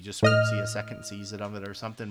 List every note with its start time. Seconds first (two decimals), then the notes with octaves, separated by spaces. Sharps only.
0.23 A2 D#5 F6